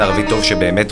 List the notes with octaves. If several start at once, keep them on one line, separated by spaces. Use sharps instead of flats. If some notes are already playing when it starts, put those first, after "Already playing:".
D#4
D4
G3
D#4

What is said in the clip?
ערבי טוב שבאמת